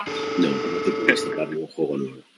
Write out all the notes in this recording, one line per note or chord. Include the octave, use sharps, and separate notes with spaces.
D4 G#4 A4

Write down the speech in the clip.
No, no te puedes centrar ningún juego nuevo.